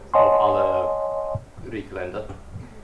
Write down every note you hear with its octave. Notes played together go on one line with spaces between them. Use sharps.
C#5 D#5 F#5 G#5 A5 C6